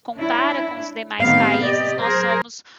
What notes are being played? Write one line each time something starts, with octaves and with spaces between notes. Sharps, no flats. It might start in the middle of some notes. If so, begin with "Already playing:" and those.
C#4 D4 E4
A2 D#3 B3 C4 G4 F5
C3 G4 D5 D#5
F#3 G#4 A#4 C5